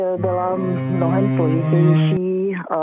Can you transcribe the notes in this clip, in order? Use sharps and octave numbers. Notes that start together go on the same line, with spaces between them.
G#2
C3
D#3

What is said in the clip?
byla mnohem složitější.